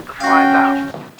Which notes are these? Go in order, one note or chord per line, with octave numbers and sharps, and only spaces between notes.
C#4 F#4 F5 G5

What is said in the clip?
enough to find out.